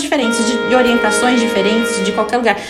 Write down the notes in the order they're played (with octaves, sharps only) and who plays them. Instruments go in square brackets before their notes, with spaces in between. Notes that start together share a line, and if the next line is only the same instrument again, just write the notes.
[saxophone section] G#2 G#3 A#4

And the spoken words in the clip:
diferentes, de, de orientações diferentes, de qualquer lugar.